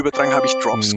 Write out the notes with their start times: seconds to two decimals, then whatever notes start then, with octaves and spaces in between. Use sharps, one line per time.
0.13 C4 D5 D6